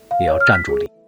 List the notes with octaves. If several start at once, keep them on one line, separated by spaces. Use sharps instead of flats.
F5
C#5
F6
B6
G#4